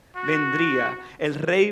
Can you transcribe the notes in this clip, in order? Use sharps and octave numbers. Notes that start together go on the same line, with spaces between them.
F#4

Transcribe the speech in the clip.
vendría, el rey